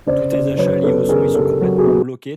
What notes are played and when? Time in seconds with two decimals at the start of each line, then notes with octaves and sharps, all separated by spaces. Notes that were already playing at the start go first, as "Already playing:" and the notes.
0.06 C#3 C5 D5
0.32 C#3 C5 D5
0.58 F#3 B4 C#5
0.84 B3 A4 B4
1.09 C#3 G#4 A#4
1.35 C#3 G4 A4
1.61 F#3
1.78 F#4 G#4
1.87 B3